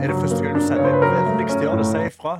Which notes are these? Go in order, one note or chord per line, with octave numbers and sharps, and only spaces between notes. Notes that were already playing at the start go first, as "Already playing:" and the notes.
Already playing: C#3 A#3 D4
F#3
A#3
D4
C#3 C#5
C5
B4
F#3 A#4
A3
C#4
A2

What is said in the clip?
Er det første gang du sender inn, vennligst gjør det. Si ifra.